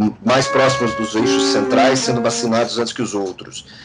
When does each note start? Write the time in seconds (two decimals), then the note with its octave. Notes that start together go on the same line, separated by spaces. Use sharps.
0.43 C#5
1.18 C#4 G4
1.68 C4
2.02 A#3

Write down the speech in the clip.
mais próximos dos eixos centrais sendo vacinados antes que os outros.